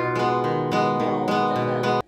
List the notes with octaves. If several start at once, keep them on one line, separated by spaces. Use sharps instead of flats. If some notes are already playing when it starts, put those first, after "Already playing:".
Already playing: B2 D#4 F4
G#3 B3
D#3
G#3 B3
D#3
G#3 B3
B2
G#3 B3